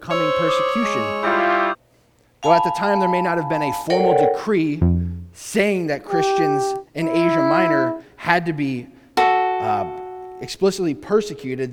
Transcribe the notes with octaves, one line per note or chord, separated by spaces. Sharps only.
C5 C#5 E6 F7
D6 D#6
G#3 C#6 D6
G3 E4 F4 G6
F5 G#5 A5 B5
A4 A#4 C#5 D5 F#5 G5
F2
G4
E4
F#4 A4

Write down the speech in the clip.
coming persecution. Though at the time there may not have been a formal decree saying that Christians in Asia Minor had to be uh, explicitly persecuted,